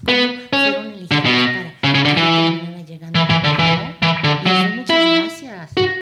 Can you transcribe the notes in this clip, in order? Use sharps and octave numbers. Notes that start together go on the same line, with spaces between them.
B3
C#4
D3
B2
C#3
C#3
D3
E3
E3
E3
D3
E3
E3
D3
F#3
E4
F#4